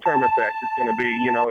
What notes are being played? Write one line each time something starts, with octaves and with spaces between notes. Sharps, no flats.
A5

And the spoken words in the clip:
term effect is going to be, you know,